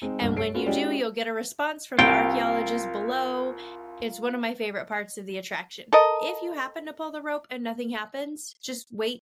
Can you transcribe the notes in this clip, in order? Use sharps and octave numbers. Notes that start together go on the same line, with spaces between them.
G#3 C4 D#4
G1 C2 G2
G2 A4 C#5 C7 D7
A#3 B3 C#4 F4 F#4
G#3 C#4 E4 F#4 G4 D5
C2 F4 A#4 G5
A4 A#4 D#5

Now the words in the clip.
And when you do, you'll get a response from the archaeologists below. It's one of my favorite parts of the attraction. If you happen to pull the rope and nothing happens, just wait